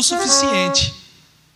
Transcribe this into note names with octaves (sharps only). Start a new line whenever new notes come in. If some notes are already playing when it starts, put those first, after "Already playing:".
F4
G4
C#4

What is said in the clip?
o suficiente.